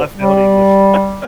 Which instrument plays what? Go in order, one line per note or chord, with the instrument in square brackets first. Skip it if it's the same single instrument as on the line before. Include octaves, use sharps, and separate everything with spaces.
[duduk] G3